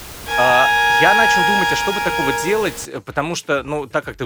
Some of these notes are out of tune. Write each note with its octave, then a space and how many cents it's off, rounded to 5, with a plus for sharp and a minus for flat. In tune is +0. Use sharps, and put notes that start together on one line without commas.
A#4 +10 G#5 +0